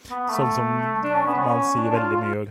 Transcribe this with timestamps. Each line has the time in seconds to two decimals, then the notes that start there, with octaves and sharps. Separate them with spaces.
0.11 B3
0.29 A3
1.03 D4
1.15 C#4
1.27 B3
1.39 C#4
1.77 D4
1.91 D4
1.95 F4
2.13 F4